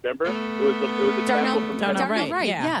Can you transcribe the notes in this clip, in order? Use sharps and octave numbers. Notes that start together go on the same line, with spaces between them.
A3 B3